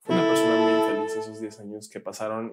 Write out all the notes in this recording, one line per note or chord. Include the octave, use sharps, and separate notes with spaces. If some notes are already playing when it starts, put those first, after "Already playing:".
E4 A4